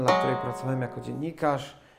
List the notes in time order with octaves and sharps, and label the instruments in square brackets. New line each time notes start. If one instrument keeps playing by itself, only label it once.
[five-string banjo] F#3 G#3